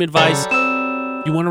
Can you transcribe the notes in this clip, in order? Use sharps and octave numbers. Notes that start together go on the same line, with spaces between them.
C#3 F#3 G3 A4
C4 E6 E7